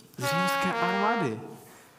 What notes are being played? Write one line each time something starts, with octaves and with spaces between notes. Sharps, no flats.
C#4
A#3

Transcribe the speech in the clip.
z římské armády.